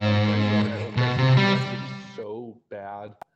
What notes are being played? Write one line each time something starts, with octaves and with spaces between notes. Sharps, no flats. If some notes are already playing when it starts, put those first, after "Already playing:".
Already playing: G#2
B2
C3
G3